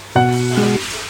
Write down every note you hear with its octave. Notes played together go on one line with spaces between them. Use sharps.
B2 F#5
G#3